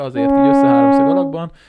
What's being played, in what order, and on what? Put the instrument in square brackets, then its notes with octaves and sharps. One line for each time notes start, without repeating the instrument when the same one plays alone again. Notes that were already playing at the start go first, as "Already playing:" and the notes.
[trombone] C#4